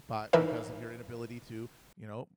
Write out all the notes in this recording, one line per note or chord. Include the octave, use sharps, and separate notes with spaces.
E3 D#4 A#4 B4 E5